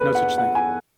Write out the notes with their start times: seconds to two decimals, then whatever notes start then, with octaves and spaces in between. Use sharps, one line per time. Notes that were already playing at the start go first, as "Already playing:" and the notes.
Already playing: E2 A4 B4
0.15 F#5
0.38 F#5
0.55 G#5